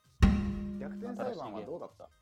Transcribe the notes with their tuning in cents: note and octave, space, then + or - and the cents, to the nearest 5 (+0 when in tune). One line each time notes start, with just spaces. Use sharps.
G3 +45 F4 +0